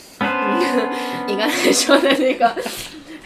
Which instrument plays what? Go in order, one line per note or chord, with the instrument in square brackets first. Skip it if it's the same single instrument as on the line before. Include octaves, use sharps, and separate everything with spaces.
[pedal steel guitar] B3 C#4 D4 B4 C5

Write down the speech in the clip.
嗯，你刚才说的那个。